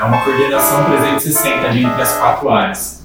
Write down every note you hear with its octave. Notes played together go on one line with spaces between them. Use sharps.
C5 A5 C#6
G3 D4 E4 G#4
E4 F4 A4
D4 G#4 D#5 E5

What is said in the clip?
É uma coordenação 360 ali entre as quatro áreas.